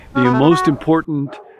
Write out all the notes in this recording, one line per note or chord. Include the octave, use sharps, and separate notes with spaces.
C#4
B3
A3
B3
F#4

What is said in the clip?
The most important